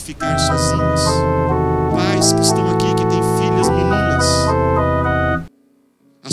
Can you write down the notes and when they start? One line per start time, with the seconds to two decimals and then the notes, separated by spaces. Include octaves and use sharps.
0.21 E2 C3 D#3 E5 G5
0.50 B4 D#5
0.78 B4 D#5
1.06 A4 C5
1.49 F#4 A4
1.92 A2 E3 D#4 F#4
2.20 E4 G4
2.49 F#4 A4
3.62 E2 C3 E3 G4 B4
3.90 D#5 F#5
4.19 B4 D#5
4.47 A4 C5
4.76 B4 D#5
5.04 D#5 F#5